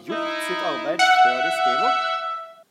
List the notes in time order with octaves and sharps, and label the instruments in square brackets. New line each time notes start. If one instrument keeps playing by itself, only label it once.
[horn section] D#4 E4
[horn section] E5 [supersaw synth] F#5